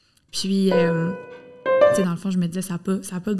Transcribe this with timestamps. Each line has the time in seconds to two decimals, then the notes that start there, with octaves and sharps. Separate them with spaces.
0.71 B4
1.66 C5
1.81 D5